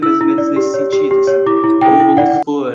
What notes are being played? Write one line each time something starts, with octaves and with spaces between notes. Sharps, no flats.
E4 E6
E4
D5
G4
C#5
G4
G4
C#5
E4 D6
E4
E4 G5
E4
D5 F#5